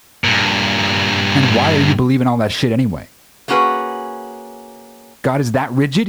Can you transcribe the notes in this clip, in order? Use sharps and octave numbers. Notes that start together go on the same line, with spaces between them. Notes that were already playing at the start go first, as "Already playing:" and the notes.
G2 A#2
A3 A#3 C#4 F#4 G#4 B4